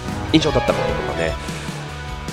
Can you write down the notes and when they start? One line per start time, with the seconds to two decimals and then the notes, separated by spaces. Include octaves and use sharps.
0.04 F2 G#2
0.41 C#5 D5 G#5
0.70 D#3 A3 G#4 B4 C5
0.99 A#1 F#4
1.13 E5 A6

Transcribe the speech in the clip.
印象だったこととかね。